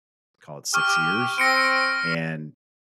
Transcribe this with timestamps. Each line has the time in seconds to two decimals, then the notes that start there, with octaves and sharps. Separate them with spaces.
0.74 G4 C#6 F6
1.38 C4 A#6 C#7 D7